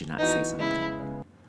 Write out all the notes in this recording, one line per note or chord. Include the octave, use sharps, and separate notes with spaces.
E3 B3 D#4 F#4
C#3 G#3 B3 E4
C#3 G#3 B3